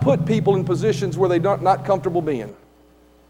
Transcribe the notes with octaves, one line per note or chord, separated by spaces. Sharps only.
C3 D#3 F3 B3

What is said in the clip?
put people in positions where they're not comfortable being.